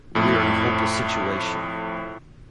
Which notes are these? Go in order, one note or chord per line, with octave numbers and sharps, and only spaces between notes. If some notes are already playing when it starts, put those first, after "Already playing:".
F2 A2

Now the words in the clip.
we are in a hopeless situation.